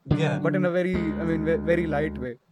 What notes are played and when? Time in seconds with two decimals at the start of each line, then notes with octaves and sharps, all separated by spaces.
0.10 D3 F#3 C4 D4
0.94 D2 G#3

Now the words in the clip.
या but in a very, I mean, very light way.